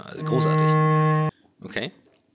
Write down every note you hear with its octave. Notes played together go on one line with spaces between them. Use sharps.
D#3